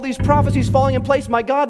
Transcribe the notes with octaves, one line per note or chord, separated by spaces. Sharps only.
F#1 B1 G#2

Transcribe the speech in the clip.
these prophecies falling in place, my God,